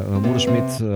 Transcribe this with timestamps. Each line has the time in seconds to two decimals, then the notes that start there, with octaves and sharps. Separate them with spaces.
0.15 C4
0.23 C3 B3
0.47 C3 C4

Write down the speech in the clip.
moraš imeti,